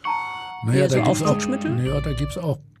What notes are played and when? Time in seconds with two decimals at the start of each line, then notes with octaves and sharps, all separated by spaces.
0.05 F#5 A5 A#5 C#6
0.96 G2 D#4 C7
1.25 G#3 D#6
1.87 A#1 D5